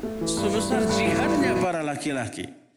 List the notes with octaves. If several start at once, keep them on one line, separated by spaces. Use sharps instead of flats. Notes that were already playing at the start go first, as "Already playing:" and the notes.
A3
E3
G2
G2
A3
G2
E3
G2
B2